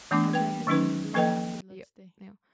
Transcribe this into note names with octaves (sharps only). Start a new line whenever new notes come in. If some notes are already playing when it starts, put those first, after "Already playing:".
E3 A3 B3 D4 D6
B4 G5
D#3 F#3 C#4 D#4 B4
F3 A#3 A4 B4 D#5 G5